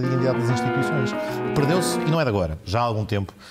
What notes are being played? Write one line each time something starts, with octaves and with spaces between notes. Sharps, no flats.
F3
A#3
A#2
B3
F4
G#3
G#3
D#4
B2
G#3
B3
F3
A#3